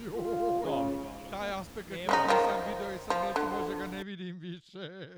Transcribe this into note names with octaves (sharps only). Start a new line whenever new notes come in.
F4
C#3
G#3 C#4 D#4
D#3 F3
F3
D3